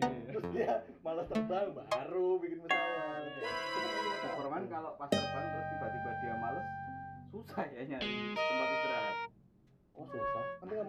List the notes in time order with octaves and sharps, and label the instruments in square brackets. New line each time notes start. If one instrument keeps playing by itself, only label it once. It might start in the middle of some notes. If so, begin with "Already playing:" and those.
[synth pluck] D2 B3 F#5 A#5 A#6
F2
A3
D#5 G#5 C6 C#6
[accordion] D#4 [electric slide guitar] C#5 [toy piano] F#5
[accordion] E4 B4 C5 [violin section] B5
[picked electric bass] F#1 [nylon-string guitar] D#5 [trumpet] G5
[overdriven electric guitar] G#3
[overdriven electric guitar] A#4 [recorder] D#5
[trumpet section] C#5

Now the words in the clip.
Iya. terus dia malas terbang baru bikin pesawat Iya. kan Superman cuma Superman satu. kalau pas terbang terus tiba-tiba dia males, susah ya nyari tempat istirahat. oh susah nanti nggak